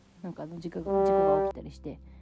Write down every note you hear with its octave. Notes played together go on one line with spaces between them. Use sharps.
G3